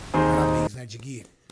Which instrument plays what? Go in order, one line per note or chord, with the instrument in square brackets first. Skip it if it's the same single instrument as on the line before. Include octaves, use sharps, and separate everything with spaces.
[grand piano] D#2 D#3 C4 D#4 G#4 C5